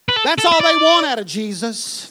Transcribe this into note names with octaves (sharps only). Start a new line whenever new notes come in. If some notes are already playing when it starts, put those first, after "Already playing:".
B4
A4
A4
E5
D5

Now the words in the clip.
That's all they want out of Jesus.